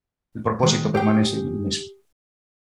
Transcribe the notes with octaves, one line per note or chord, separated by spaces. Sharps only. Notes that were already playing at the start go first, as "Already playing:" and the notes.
D#3 G#3
G4 G#4 G5